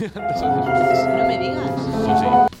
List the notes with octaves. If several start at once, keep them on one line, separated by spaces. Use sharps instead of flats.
G#3 F5
F2
F#5
C#3
C3 F5
C3 F5
E5
C3
F2 F5
C3
C3
C#3
F2
A3
G#3 F#5
B3
F#5